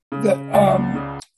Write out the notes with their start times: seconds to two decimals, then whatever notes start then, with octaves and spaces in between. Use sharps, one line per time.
0.12 C#3
0.53 C#2 D5 F#5
0.95 C#3